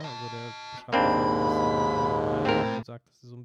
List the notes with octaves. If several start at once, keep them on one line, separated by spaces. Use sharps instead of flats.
D#5 A5
D#2 G#2 A#3 C4 D4 B5
A2 C4 A#4